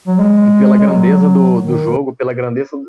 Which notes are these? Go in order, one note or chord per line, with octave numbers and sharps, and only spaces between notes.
F#3
G#3
G#3
F#3
D#3